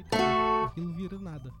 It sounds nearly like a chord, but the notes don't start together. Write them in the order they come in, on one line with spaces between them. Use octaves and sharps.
A3 A4 F#4